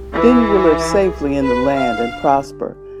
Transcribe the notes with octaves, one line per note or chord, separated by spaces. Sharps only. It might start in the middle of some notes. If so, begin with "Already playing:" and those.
E3
G#4
B4
F5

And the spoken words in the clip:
Then you will live safely in the land and prosper.